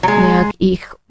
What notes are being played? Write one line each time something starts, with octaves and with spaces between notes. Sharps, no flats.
F#3
G#3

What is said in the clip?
nejak ich